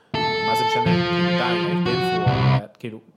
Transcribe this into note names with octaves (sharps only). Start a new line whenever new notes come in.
A4
F3
F#4
C2